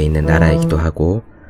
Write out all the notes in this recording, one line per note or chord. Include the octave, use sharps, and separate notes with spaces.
E3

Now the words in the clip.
있는 나라이기도 하고